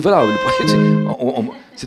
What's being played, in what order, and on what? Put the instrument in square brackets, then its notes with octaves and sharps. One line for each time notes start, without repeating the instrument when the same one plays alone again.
[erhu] C5
[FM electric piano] D#3 G#3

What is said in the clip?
voilà, c'est